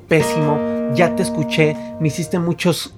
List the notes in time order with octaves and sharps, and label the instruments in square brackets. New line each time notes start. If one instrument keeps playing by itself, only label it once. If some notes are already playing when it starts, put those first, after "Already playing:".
[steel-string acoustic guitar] A#3 D#5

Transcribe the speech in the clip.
pésimo. Ya te escuché. Me hiciste muchos,